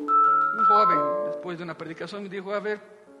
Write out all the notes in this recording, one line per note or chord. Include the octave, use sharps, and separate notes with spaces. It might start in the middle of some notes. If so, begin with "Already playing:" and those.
Already playing: D4 A4
E6
F6
F6
E6
C6
D4 F4 A4 D5